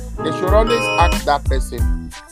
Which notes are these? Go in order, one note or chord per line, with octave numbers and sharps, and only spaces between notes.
B2 D3 D#4 G#4
G#4 C5 E6 D#7